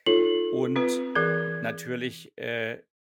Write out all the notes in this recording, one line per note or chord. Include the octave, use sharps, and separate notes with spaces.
D#4 F4 A4 C#5 F#7
C4 F4 B4
E3 G#4 A#4 G#6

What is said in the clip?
und natürlich äh,